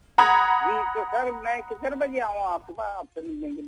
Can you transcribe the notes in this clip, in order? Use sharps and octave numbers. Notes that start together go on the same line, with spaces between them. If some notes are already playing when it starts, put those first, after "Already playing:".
F#5 A#5 B5 D#6 G#6